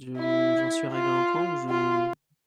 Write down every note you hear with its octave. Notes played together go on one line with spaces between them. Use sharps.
E4
F4
F4